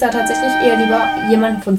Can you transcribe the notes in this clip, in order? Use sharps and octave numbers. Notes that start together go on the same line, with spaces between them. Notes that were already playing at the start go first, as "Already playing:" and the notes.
D#4 G5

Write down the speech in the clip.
da tatsächlich eher lieber jemanden von